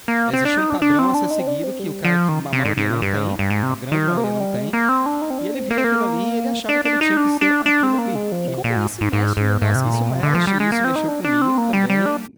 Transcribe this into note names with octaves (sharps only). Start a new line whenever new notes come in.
A#3
C4
D4
D#4
D4
D4
C4
D4
D#4
C4
D4
C4
G3
F3
D#3
C3
G#2
G#2
A#2
G2
G#2
G2
G2
G#2
C3
D#3
F3
A#3
G#3
G3
G#3
A#3
C4
D4
D#4
C4
D4
C4
A#3
C4
A#3
D4
D4
D#4
D4
D4
D4
C4
A#3
G#3
F3
C3
A#2
G#2
G#2
G#2
G#2
G#2
C3
A#2
C3
D3
F3
G3
G#3
A#3
C4
D#4
D4
D4
C4
A#3
G3
G3
D4